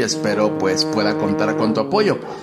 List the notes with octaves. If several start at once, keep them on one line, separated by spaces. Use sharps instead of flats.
D#3
C#3